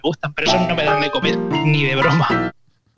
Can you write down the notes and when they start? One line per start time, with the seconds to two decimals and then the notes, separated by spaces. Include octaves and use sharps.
0.46 B1 E5 G5 A5
0.86 G#4 D5 G#5 D#6 G6
1.22 F3 G3 A#3
1.50 D3 E4 A#5 C7 F7
2.02 B5 C6 D#6 F6 A6 B6
2.30 B1 E3 E6 G6 B6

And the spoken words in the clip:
gustan, pero esos no me dan de comer, ni de broma.